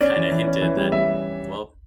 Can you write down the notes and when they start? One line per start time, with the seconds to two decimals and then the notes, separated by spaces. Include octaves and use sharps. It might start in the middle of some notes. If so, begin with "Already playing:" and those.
0.01 C#4 D5
0.16 E3
0.31 E3
0.46 C#4
0.62 E3
0.77 G3
0.92 G3 E5